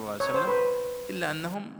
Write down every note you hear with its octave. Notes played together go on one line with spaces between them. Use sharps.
C#5
C5
B4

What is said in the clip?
الله عليه وسلم إلا أنهم